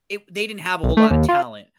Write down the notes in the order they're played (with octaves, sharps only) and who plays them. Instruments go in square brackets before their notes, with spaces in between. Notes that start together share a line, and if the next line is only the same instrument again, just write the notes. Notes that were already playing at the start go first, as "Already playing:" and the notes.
[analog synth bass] B1
A3
D#2
F4